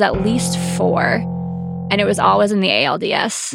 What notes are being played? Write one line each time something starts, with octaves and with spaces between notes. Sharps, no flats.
F1 F3